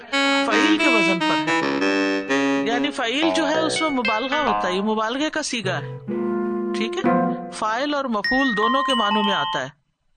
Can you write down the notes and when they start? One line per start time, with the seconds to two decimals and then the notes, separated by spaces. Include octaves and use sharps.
0.13 C#4
0.51 G#2
0.79 E4
1.21 D#4
1.47 E3
1.61 C#2
1.81 G2
2.30 C#3
2.71 C#3
3.23 F#2
3.55 B1
3.76 F#5
4.05 C5
4.32 B3
4.47 G#2
5.63 C3 A4 B4
6.08 G#3 A#3 F4 B4
7.04 F3 F#3 A3 B3 F4 C5
8.24 A#6
8.63 C6
8.90 F#7
9.11 A5
9.24 G7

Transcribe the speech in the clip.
فعیل کے وزن پر ہے۔ یعنی فعیل جو ہے، اس میں مبالغہ ہوتا ہے، یہ مبالغے کا سیگا ہے۔ ٹھیک ہے؟ فائل اور مفول دونوں کے معنوں میں آتا ہے۔